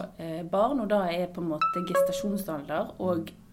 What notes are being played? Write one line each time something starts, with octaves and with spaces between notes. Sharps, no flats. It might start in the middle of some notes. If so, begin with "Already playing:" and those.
E6
C#5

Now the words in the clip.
eh, barn. Og da er på en måte gestasjonsalder og